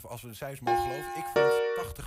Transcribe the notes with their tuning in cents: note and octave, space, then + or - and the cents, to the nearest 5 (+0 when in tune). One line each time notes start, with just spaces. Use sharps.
F4 +35 G5 +40
F#4 +0 A#4 +0 D5 +0